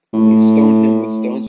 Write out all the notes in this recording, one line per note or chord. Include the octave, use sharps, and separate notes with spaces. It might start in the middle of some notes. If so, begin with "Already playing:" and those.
A2